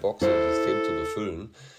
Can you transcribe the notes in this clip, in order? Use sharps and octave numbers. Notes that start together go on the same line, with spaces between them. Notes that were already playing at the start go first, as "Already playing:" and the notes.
E4 A4 C5